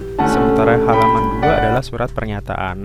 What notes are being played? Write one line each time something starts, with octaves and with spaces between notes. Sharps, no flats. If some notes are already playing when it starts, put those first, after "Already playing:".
D3 A3 C#4 F#5 A5
G5 B5
D5 F#5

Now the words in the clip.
sementara halaman dua adalah surat pernyataan.